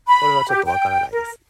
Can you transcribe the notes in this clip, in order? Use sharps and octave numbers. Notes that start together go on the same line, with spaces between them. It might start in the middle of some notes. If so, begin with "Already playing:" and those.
B5
G4
G5
A#4